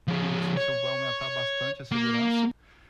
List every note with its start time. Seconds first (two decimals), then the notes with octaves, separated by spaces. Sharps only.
0.08 F3 G#3
0.57 C#5
1.92 A#3